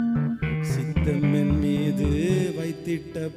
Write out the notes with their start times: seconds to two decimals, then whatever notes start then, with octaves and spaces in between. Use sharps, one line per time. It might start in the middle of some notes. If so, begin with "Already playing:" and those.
Already playing: A#3
0.16 D3
0.42 D2 D#3
0.69 C3
0.96 D#2 F3
1.23 D3 G3
1.49 D#2
1.76 D3
2.03 D#2
2.30 D3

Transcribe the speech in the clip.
சித்தம் என் மீது வைத்திட்ட